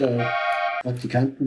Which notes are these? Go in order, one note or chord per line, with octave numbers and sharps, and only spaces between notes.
D#5 F5 G5 C#6